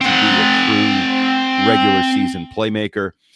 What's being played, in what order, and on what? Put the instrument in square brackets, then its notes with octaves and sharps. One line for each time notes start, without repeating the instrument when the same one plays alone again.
[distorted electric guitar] C4 F#5